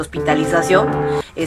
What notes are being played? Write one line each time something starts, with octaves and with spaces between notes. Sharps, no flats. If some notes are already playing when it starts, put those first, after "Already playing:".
D3
C4
C4
C4
D3
D2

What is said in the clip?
hospitalización, eh,